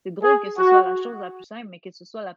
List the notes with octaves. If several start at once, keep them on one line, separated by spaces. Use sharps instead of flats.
G#4
F#4